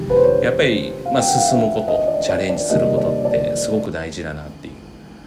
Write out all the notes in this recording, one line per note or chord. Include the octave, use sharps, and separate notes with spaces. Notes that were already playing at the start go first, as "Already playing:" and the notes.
Already playing: F2 C3 D#3 G#3
B4
C5
C#5
F5
G5
F#5
F5
E5
D#5
D5
D5
D5
C3 D#3 G3 A#3 D#5
D5
D5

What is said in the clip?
やっぱり、まあ、進むことチャレンジすることってすごく大事だなっていう。